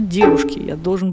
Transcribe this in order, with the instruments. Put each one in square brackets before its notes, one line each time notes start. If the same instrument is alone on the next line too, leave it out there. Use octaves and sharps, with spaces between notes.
[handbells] C#4 D4 G#4 A4 G5 A5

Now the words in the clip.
девушке, я должен